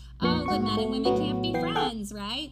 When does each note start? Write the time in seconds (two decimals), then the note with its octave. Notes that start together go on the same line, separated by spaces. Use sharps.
0.22 F2 A#2 B3 C#6
0.46 G#2 F#4 C#6
0.77 A3
1.05 A2 F#3 B3 F#4
1.54 E3 B3 G5 C7
1.75 G#4 A4 F#5 G5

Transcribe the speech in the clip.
"Oh, that men and women can't be friends, right?